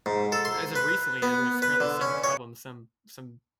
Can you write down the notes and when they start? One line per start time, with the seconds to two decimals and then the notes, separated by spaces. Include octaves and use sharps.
0.06 G#2
0.32 A4
0.45 C6
0.76 B4
1.22 B3
1.62 B4
1.80 D3
2.01 C#4
2.24 C#5